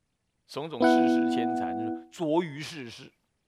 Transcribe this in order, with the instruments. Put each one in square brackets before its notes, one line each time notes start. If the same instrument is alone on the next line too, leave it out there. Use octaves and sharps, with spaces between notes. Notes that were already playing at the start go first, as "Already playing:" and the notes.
[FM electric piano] B3 E4 F#5